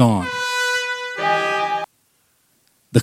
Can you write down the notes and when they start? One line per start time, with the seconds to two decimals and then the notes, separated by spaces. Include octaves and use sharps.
0.22 B4
1.18 G4 D#5 G#5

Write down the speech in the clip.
on the